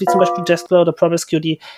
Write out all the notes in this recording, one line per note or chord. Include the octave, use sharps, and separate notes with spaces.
F4 B4 F5
D6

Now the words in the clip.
wie zum Beispiel Jeskler oder Promiscue, die